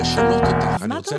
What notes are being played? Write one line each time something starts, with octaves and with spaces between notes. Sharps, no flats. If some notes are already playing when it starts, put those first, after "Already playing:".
Already playing: E1 E2 B2
A#3
E1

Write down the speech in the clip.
לשנות אותך, אני רוצה?